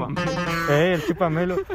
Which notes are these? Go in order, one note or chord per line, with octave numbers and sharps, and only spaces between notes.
F3
C4
F3
E3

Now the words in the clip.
Chupamel. Eh, el chupamelo.